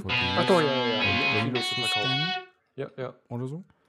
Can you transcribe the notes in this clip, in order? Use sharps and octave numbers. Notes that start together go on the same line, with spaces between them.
B2
C#4 F4
F#4